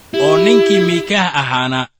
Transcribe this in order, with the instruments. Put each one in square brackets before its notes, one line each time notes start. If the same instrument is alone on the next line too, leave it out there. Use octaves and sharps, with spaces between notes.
[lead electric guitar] E4 [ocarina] G4